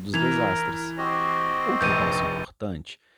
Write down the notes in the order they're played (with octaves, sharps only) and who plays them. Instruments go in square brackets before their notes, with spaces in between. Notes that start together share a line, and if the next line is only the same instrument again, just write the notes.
[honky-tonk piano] E3 [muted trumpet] A#4 [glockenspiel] G#6 F7
[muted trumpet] C4 [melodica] F#4 G4 D#5
[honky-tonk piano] F1 A#1 [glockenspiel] G6 D#7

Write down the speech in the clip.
dos desastres. Outro passo importante